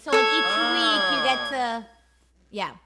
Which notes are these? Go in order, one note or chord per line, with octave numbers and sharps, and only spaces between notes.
A4 C#5 G#6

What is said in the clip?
So like each week you get ah. to, yeah,